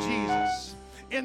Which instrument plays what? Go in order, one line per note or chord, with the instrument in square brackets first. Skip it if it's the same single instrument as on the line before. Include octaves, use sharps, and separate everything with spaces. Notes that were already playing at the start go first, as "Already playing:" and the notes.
Already playing: [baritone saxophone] G#2
[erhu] F#5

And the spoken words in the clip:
Jesus. In